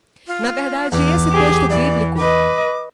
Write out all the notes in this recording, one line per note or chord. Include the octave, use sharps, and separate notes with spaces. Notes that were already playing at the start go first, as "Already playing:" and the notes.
F4
E2 D6
G4 G#4
E3 D5
B4 D#5 D6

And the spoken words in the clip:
Na verdade, esse texto bíblico,